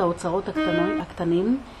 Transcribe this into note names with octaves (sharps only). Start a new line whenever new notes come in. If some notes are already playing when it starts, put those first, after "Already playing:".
D#4